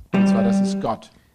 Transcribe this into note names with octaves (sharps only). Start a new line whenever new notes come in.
G3